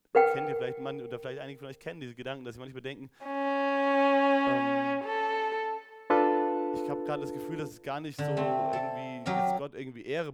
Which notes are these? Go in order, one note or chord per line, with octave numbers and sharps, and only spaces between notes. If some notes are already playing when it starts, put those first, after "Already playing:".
A#4 B4 F#5 G5
C#4
A4
D4 F4 A4 B4 A5
D3
A3 C4
A4
F#3 G4 A#4 D#5